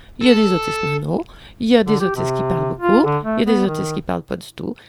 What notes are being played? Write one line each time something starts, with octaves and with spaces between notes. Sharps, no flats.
A4
D3
G4
C3
F4
D3
A3
B3
D#3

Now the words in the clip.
il y a des autistes nono, il y a des autistes qui parlent beaucoup, il y a des autistes qui parlent pas du tout.